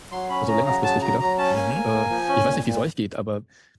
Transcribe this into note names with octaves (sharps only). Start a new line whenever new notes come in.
F#3 C6
C#4 B5
C#3 A#5
F#3 A#5
C#3 A5
F#3 A#5
F#3 A#5
C#4 A5
A#3 G#5
A#3
A#3
F3
C#4
A#2
A#2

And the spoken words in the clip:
also längerfristig gedacht. Mhm. Äh, ich weiß nicht, wie es euch geht, aber